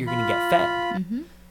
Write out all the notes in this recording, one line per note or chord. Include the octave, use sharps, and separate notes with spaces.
F4 B5